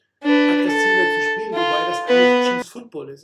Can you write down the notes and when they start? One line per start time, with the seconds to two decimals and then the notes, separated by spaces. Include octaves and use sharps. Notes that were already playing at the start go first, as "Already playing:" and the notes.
0.23 D4 B4
0.67 A4
1.53 F4
2.08 B3 B4